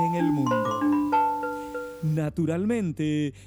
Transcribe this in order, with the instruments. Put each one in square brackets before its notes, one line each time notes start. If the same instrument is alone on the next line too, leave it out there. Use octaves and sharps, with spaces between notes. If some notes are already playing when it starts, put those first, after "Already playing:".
Already playing: [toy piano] A5
D4
C6
C5 B5
D6
C6
D4
B5
B4 A5
B4
B4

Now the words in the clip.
en el mundo. Naturalmente,